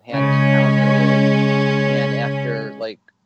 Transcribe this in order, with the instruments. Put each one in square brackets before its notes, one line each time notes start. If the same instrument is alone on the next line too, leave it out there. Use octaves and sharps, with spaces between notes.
[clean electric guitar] C#3 [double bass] G#3 [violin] C#4 [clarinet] C#5